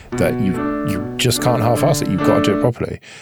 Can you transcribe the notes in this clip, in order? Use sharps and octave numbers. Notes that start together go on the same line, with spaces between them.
B2
A3 D4
B2
A3 D4
D3
A3 D4